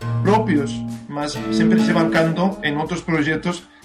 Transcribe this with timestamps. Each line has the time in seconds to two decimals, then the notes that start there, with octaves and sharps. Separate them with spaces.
0.01 D#2 A#2
1.34 D3 A3 E4
1.78 G#3 C#4 E4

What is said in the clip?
próprios, mas sempre se bancando em outros projetos